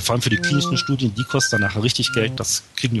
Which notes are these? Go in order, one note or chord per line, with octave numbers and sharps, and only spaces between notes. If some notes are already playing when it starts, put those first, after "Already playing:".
F3 A6
G6
F6
D6
F6
F6
F6
G6
G6
C3 F6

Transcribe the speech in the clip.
Vor allem für die klinischen Studien, die kosten dann nachher richtig Geld, das kriegen die